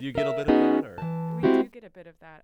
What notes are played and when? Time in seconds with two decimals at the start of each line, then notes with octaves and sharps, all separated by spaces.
0.15 A#4 E5
0.48 B3 C#4 D#4 F#4 G#4
0.98 E3 A5
1.43 G#3 C4 E4 F#4 G4